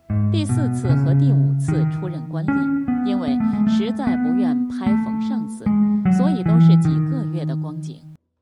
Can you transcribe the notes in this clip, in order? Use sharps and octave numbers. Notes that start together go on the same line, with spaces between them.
G#2
B2
B2
C#3
D#3
C#4
B3
B3
A3
G#3
A3
B3
A3
G#3
F#3
E3
D#3